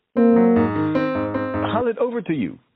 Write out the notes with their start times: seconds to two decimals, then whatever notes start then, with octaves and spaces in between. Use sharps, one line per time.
0.17 A#3 C4
0.36 F#3
0.56 G#2
0.76 D#3
0.95 C4
1.15 G#2
1.34 C4
1.54 G#2